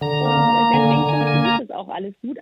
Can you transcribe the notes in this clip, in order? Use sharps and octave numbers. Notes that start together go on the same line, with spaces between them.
D3 A#5
A#3
A#3
D3 G#5
A#5
D3
G#5
A#3
G#5
A#5